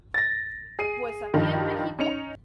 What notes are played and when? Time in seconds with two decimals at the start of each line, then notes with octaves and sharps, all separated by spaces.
0.14 A6 A#6
0.79 G#4 C7 D#7
1.34 G2 D#3 F3
1.99 C#4 D#4 C#7 F7